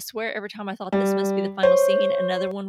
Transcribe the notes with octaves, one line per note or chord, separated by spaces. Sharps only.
G3
C5 C#5